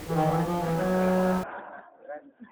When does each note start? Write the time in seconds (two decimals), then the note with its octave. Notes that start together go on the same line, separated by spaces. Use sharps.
0.07 E3
0.14 D#3
0.24 E3
0.35 F3
0.45 F3
0.60 E3
0.76 F#3